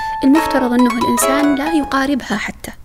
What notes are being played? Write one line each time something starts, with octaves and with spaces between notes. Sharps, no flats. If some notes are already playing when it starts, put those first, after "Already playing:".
Already playing: A5
D#4 A4 C#5
B5
C#6
B5
D#5
E4 G#4 C#5 E5
G#5
F#5
G#5